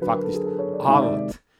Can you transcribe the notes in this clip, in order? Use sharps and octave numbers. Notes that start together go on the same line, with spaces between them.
D3 F#3 B4
A#4
A4
G#4
A4
C#5
D5
C3 D#3 G#3 E5
D5
D5